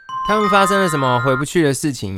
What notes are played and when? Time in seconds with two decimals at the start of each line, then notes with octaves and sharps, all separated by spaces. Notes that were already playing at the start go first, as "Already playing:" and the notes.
Already playing: G6
0.09 C6
0.25 C6 C7
0.41 D#6 A#6
0.57 C6 A6
0.72 F6
0.88 F6
1.04 F6
1.19 F6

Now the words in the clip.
他们发生了什么回不去的事情？